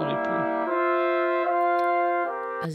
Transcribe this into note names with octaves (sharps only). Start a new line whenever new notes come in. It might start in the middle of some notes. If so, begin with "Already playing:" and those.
Already playing: G3 A#3 E4
F4 C5 E5
F4 C5 F5
C4 G4 A#4